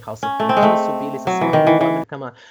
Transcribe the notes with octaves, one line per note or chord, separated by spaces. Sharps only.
C#4
A3
C4
G#3
A3
F#3
E3
D#3
E3
E3